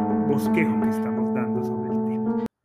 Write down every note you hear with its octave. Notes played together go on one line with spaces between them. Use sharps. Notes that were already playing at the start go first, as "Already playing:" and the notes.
Already playing: G#2 A3
A3
A3
A3
A3
B2
A3
A#3